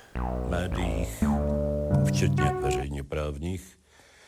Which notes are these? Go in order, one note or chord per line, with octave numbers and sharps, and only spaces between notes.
B1
A1
D2 A3
G2 C#3
F#4